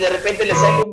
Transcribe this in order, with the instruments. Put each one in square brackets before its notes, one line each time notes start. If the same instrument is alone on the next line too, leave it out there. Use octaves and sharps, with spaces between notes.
[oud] D#3 F#3 [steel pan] B4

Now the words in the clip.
de repente le sale un